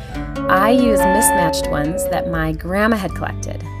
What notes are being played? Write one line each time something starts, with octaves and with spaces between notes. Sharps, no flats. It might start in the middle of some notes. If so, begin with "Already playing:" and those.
D3
C#4
F#3
C#4
F4 A5
F#3
F#3
B3
F#3
F#3